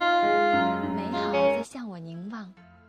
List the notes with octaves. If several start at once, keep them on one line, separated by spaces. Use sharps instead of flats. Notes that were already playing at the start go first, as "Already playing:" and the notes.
Already playing: D#4 F4
G#3
F#2
F#2
G#3 F4
C#4
A#4